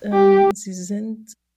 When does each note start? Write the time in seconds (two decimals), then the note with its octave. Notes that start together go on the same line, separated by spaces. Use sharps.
0.13 G4